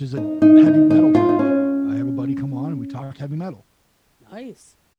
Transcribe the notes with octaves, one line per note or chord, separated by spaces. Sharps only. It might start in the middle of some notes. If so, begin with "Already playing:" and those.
D#4
D#4
D#4
D#4
F4
D#4
C#4